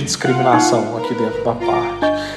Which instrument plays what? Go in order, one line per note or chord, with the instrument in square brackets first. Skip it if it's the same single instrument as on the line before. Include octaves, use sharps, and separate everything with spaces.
[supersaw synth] F4 F5 F#5
[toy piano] D#4 C#6
[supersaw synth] A#4 B4
F4 A#5 D6
[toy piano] D4 D#5 C#6 [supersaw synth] G6